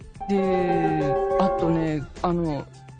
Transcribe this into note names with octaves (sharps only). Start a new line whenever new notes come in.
G5
C#5
G4
G4
G4
C#5
G4
C#5
F4
A4